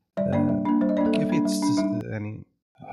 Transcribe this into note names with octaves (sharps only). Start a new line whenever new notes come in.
G3 D5
A#3 D4 D5
G3
A#3 D4
G3 C5
D#5
A#3 D4 D5
A4
G3
A#3 D4
G3
D4
G3 D#4